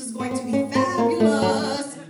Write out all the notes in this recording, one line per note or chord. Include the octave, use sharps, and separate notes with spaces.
B3
C4
C#4
C4
A#3
A3
F#3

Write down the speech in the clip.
is going to be fabulous,